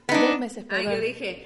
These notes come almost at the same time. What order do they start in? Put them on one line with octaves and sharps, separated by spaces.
B3 D#4 D4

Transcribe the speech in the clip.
Dos meses, Ah, yo dije.